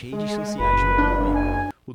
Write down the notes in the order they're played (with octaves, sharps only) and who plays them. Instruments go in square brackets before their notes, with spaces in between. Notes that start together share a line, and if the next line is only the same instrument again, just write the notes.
[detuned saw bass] G#3
[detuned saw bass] F#1 [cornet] B4
[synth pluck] D4
[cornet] G#5